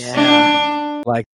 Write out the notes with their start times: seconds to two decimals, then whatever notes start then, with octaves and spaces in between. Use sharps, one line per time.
0.15 D4